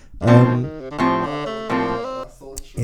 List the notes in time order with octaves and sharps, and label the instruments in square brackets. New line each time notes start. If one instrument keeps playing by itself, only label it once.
[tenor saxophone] D3
[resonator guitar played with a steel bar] A2 F3 C4 [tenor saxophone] D#3
[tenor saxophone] D#3
D#3
C3
D3
[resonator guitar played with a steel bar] A2 F3 C4 [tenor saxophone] C3
[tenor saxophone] D3
A3
[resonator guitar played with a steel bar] A2 F3 C4 [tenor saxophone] A#3
[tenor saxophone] C4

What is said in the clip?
Um, Oh, I never thought of that. That's so true.